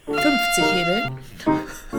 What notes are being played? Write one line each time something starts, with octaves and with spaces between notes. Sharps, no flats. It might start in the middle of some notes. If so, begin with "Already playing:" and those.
F5